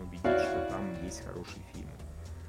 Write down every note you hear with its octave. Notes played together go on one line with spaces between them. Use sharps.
E4 F#4 C#5 D5 F5